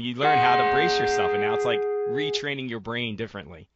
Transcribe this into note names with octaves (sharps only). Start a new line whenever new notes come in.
G#4 F#5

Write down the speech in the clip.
You learn how to brace yourself, and now it's like retraining your brain differently.